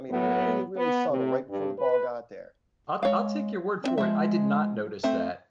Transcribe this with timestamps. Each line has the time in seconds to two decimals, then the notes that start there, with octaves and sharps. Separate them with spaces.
0.11 A2 F#3 B3
0.77 B3
1.11 C3
1.50 G2
1.79 B4
3.03 G#3 C#5 D#5 F5
3.84 C4 D4 E5
3.98 F3 G#3 B3 E5
5.03 A3 C4 E5